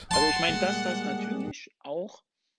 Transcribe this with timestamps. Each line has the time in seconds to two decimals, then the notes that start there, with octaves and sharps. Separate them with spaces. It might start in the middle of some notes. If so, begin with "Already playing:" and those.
0.11 F#5 A5 C6
0.49 A#2 G3 G#3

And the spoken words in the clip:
Wir, also ich meine, dass das natürlich auch